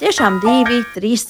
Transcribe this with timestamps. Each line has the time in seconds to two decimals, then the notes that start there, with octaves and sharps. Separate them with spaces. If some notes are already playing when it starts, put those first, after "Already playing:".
0.18 B5 D#6 F6 A#6
0.45 F5 A5 D6
0.65 D6 G6 G#6 A#6 C#7 D7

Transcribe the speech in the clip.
tiešām divi, trīs